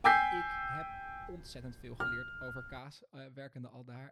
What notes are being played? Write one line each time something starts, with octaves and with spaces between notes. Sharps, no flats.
G5 G#5 E6 G6 B6 C7
F6